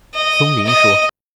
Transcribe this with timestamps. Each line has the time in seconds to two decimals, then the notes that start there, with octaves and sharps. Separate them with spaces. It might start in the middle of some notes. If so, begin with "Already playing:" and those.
0.15 D#5
0.66 D#5